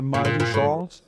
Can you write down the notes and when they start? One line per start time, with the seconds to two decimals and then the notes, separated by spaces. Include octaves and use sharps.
0.14 A#2
0.25 A#2
0.40 A#2
0.54 A2